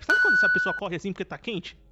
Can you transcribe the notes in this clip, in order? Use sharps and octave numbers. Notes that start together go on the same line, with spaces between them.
F#6